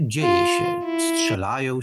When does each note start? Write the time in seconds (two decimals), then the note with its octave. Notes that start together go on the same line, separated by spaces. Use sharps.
0.23 F4
0.86 E4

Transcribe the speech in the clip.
dzieje się, strzelają